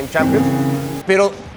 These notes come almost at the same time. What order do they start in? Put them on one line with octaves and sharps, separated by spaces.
C4 E3 A#3 C#3